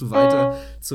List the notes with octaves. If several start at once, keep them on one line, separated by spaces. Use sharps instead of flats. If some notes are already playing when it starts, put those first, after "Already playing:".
C#4